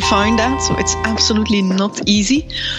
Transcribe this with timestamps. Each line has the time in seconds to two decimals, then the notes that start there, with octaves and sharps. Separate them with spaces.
0.02 E2 G4 A#5 C6 E7